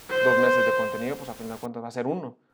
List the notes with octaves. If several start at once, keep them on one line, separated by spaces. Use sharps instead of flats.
C5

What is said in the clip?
dos meses de contenido, pues al final de cuentas va a ser uno,